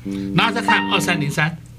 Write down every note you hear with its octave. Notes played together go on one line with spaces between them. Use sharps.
G2
A#5